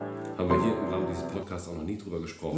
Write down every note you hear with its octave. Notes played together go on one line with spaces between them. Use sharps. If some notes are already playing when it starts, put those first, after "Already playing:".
Already playing: A2 E3 G3 D4
E2 C3 F#3 C6